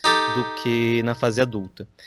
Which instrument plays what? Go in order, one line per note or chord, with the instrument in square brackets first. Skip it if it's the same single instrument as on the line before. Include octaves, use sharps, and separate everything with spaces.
[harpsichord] D#4 G4 A4